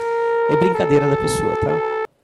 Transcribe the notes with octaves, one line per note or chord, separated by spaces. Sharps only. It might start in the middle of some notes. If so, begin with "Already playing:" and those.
Already playing: A#4
A4
A4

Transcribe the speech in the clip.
É brincadeira da pessoa, tá?